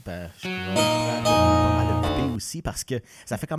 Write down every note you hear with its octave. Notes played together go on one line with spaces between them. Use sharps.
F#3
A#2 D#4 A#4 D#5
F2 D#4 D#5 G#5
D2